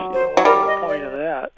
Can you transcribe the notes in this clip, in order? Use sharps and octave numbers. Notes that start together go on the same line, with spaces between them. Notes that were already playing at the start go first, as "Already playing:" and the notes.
Already playing: F#3
C5
F#3
G3 A#4
D#5
D5